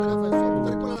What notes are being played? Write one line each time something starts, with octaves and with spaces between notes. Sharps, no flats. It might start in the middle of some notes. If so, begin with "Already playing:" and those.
Already playing: G#3
D#4